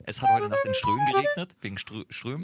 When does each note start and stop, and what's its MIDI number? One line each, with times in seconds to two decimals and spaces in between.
0.23 0.38 79
0.38 0.46 68
0.51 0.62 73
0.66 0.77 72
0.83 0.94 83
0.98 1.12 80
1.12 1.19 67
1.23 1.32 74